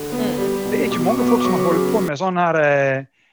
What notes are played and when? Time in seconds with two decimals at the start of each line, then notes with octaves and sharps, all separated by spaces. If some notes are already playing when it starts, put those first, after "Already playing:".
Already playing: D3
0.12 B3
0.38 G3
0.65 B2
0.91 B2 D6
1.09 C#6
1.18 B3
1.27 D6
1.40 D6
1.44 F#3 C#6
1.71 C#3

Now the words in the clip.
Mm. Det er ikke mange folk som har holdt på med sånn her eh,